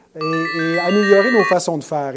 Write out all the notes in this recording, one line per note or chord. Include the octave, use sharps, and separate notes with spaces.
D6
A6
B6
G6
B6
F7
A#6
A#6
C#6